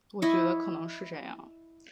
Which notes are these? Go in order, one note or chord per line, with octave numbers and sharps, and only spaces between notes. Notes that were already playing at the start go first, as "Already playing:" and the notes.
E4 D#5 C#6